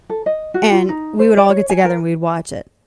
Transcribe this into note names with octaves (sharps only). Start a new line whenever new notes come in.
A4
D#5
F#4
F4
D#4
C5
D5
C#5
G#5
A#4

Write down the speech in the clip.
and we would all get together and we'd watch it.